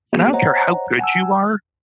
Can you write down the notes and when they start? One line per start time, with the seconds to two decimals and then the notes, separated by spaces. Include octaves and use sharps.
0.13 A#3 B3 F#4 G#4
0.33 C5 C#5 D#5 F#5 A#5
0.99 F#5 G#5 A5 E6